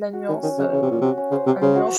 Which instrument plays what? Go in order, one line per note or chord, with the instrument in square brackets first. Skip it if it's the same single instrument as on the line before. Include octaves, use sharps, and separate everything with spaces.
[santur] F#4
[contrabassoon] D#3 [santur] C#4
[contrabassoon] D#3 [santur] C#4
[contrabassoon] C#3 [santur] C#5
[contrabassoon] C#3 [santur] C#5
[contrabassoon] C3
[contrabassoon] A#2 [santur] C#4
[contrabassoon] C3 [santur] F#4
[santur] C#4
[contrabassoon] C#3 [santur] C5
[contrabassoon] C3 [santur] C5
[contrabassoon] C#3 [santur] C5
[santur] F#4